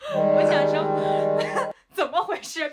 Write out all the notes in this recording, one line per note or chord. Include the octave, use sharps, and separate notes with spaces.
D#3 G3 G#3